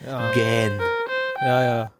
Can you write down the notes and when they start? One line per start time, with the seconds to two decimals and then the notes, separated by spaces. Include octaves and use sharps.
0.20 C5
0.80 A#4
1.09 C5
1.38 G5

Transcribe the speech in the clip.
Ja. Gähn. Ja, ja.